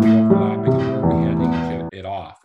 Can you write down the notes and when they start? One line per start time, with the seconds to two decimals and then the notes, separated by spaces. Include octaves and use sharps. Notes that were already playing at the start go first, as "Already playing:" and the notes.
Already playing: A2
0.30 G3
0.67 C3
1.03 E2
1.40 B3